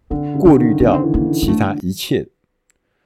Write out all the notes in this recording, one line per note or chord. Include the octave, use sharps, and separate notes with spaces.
D3 C4
C#3
C#4
D#3
D3 C4
B3
C4
E3
A#3
D#3
A#3
D3 A3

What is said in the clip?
过滤掉其他一切。